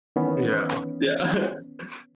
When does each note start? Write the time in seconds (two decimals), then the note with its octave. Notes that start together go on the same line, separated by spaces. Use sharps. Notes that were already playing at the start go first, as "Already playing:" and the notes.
0.16 D#3 E3 B3 C#4